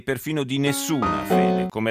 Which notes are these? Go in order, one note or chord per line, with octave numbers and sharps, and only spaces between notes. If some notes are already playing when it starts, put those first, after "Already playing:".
C#4
G2 D#4 D#6
F#3 A3 B3 C4